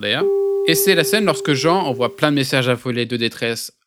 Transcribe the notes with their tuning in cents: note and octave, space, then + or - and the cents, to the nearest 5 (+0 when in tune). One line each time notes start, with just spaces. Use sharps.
G4 +20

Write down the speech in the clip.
d'ailleurs. Et c'est la scène lorsque Jean envoie plein de messages affolés de détresse